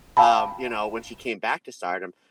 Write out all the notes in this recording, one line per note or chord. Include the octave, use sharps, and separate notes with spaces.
F5 G5 A5 B5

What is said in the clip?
Um, you know, when she came back to Stardom,